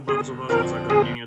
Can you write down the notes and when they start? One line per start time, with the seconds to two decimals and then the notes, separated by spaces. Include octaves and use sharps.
0.08 G1 G#4
0.49 F2 D3 F3 C4 A#4
0.90 G1 G#4